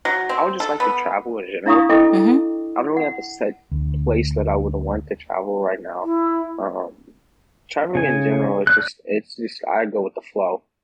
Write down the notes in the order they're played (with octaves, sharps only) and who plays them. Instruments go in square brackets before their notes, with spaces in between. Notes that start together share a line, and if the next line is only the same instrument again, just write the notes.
[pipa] F#3
C4
A4
B3
[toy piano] D4 E4 F5 A#5 C#6 D#6
E4 A4 D#5 G5 D6
F#5
[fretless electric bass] D2
[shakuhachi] E4
[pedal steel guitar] C#3 G#5
D5 F#6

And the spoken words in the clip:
I would just like to travel in general. Mm-hmm. I don't really have a set place that I would want to travel right now. Um, traveling in general is just, it's just, I go with the flow.